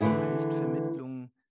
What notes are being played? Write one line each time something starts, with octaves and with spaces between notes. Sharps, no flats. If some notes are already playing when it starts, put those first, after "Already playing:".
D3 E3 A3 E4 G#4